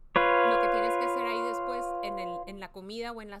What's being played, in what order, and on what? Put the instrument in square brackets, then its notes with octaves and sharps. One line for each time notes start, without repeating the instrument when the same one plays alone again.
[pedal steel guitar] F4 B4 C#5